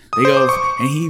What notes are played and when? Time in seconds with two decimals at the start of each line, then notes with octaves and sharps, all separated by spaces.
0.13 D#6
0.25 C5
0.37 D6
0.49 C#6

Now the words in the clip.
they go and he